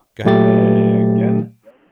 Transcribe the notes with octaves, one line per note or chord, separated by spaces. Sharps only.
A#2 F#3 A3 G4 A6